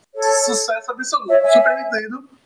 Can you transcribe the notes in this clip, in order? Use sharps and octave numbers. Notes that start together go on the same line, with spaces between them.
A4 C#5
C#5 E5
E5 G#5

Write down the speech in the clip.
sucesso absoluto. Super Nintendo,